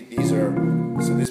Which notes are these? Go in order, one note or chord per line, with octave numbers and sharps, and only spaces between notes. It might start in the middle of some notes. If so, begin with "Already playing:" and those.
C3 E3 G3 C#4 F4
E3 A#3 F4
C#3 F3 A#3 F4